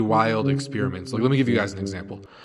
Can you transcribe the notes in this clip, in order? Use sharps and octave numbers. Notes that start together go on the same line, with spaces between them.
D#3
C#3
C3
A#2
G2
G2